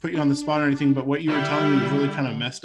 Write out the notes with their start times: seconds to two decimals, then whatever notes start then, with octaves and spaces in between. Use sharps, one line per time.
0.15 D4
1.28 D3 G3 E4